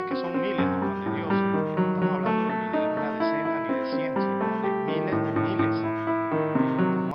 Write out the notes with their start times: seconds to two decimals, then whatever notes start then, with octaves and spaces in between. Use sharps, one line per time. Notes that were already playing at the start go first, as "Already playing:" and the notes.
Already playing: F#4
0.11 C4
0.34 C4
0.58 F#2
0.82 G3
1.06 A2
1.30 G3
1.54 D#3
1.77 F#3
2.02 F#3
2.26 A3
2.49 A3
2.73 D#4
2.97 A3
3.20 E4
3.45 E4
3.69 C4
3.93 C4
4.16 G3
4.41 A3
4.64 G4
4.88 D#3
5.12 A2
5.36 A2
5.59 A2
5.84 E4
6.07 E4
6.31 D#3
6.55 C3
6.78 F#3